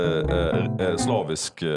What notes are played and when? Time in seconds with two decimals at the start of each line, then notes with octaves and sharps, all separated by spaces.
0.04 D#3
0.24 C#2 E3
0.52 A2 C3 A3 B3
0.80 G2
0.99 A#2 B3 C4